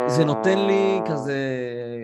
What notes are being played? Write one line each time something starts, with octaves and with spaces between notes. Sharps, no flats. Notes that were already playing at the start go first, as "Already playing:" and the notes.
Already playing: B2
A2